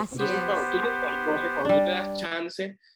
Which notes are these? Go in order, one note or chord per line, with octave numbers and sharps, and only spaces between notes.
B3 G4 C5
G3 D4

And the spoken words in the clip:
Entonces, cuando tú, te cuando tú te das chance